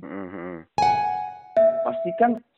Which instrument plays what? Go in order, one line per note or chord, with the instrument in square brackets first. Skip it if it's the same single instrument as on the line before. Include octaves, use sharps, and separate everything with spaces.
[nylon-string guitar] F#5 G#5
[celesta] E5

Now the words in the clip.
Hmm, hmm, Pasti kan